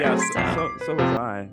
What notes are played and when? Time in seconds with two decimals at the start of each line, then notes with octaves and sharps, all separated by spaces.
0.03 F#3 A3 C4 G#4
0.19 C6 G#6 B6 D7
0.36 B1 F2 C7
0.58 D6
0.81 B4
0.98 F2 C3 F3 F4 F5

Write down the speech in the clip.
Yeah, so, so, so so was I.